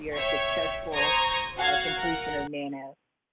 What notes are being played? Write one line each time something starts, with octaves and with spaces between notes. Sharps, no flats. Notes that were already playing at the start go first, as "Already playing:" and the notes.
C#5 E5 G5 C#6
C5 A#5 C#6 D#6 G#6
F#4 F5 F#5 G#6 C7
A#4 F#5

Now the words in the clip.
your successful uh, completion of Nano.